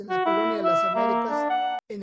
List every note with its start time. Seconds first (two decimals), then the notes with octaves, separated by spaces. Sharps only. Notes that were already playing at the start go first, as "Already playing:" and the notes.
0.10 F#4
0.26 E4
0.64 E5
0.95 A#3
1.29 D4
1.50 F#5